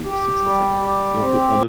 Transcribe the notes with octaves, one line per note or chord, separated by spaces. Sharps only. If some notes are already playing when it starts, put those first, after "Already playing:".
G4
G3
G4
C4